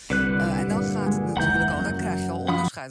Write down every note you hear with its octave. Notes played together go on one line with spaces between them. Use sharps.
C2 D3 B4 F#6
G2 A#2
G#3
F#1 D#2 E3 F#5 A#5 G6
F#2 F#3
F3 F#5 B5 D#6